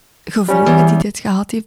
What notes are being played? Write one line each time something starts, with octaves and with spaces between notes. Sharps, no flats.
G3 C#4
E2